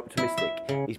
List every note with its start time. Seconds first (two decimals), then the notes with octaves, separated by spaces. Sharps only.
0.17 E4
0.37 E5
0.69 C#3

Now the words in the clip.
optimistic is